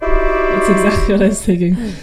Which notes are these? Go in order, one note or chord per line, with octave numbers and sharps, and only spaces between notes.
D#4 E4 F#4 G4 C5 D5